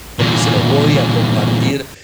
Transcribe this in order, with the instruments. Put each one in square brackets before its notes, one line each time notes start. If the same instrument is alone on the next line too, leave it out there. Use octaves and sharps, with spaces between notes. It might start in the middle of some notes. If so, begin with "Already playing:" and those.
[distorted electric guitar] E2 A#2